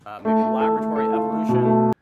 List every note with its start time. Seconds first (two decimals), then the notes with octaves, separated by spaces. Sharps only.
0.25 A3
0.42 A3
0.60 A4
0.77 A3
0.96 A4
1.13 F4
1.30 A3
1.49 B2
1.65 A3